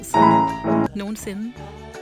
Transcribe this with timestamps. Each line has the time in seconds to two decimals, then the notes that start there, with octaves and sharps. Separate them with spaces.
0.14 A2 E3 G#3 C#4 A#5
0.22 B5
0.31 A#5
0.64 A2 E3 G#3 C#4